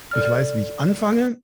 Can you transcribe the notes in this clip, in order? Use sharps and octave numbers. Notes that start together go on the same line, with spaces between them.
A4 D5 F6